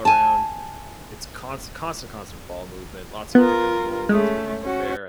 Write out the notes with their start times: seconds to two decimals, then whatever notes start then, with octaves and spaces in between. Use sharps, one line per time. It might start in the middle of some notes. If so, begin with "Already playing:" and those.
0.05 G#5 A5
3.35 B3 F4 A#4
4.09 G#3 A3 C#4
4.62 C#4 F#4